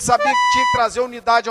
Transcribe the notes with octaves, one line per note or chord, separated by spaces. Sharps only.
D5
G#5
B5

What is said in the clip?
sabia que tinha que trazer unidade